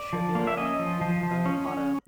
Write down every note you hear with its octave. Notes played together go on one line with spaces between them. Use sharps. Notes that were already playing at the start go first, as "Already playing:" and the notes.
Already playing: D5
F3
A#3
E5
C#4 D#5
F3
F3
F3
C#4
C#4